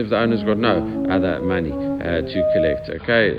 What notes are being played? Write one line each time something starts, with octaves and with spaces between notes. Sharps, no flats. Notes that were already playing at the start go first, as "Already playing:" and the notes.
G#3
A2
C#4
B4
C#4
C3
D#5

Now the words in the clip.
if the owner's got no other money uh, to collect? Okay,